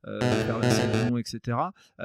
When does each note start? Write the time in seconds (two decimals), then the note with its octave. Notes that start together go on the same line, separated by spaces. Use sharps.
0.21 B2
0.32 A2
0.63 B2
0.71 A2
0.78 B2
0.92 A2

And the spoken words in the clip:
faire la saison, etc.